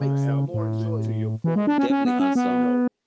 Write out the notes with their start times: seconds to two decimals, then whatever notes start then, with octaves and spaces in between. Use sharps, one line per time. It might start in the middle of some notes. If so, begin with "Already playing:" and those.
Already playing: C#3
0.54 A2
1.44 E3
1.56 G#3
1.67 D4
1.78 C#4
1.90 C#4
2.05 B3
2.20 C#4
2.35 B3